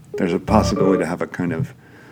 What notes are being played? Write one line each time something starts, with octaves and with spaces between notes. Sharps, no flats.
G#4
D2 G#2 F3 D5 D6
D4 A4 C#5 D6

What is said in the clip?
there's a possibility to have a kind of